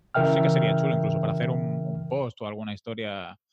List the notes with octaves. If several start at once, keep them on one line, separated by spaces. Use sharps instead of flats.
C#3 E3 A#4 E5 G5 F6